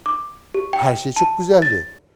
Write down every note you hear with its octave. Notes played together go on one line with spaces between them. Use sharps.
D6
G4
G5
A5
A6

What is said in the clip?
Her şey çok güzeldi.